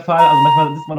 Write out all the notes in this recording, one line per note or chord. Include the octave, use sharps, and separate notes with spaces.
A#5